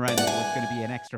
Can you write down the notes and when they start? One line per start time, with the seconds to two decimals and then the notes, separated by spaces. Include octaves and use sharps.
0.08 D5
0.18 F#5
0.27 G#5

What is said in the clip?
around that there was going to be an extra